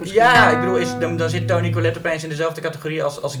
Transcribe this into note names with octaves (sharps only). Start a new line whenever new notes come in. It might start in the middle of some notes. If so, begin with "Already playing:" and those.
A2 B3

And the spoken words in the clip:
misschien. Ja, ik bedoel, is, dan, dan zit Tony Collette opeens in dezelfde categorie als, als